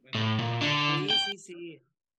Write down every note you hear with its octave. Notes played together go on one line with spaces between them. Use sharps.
A2
A#2
D3 D4
G5